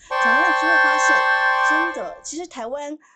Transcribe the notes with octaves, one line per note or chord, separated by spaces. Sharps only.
C5 D5 G5 A5 C6 C#6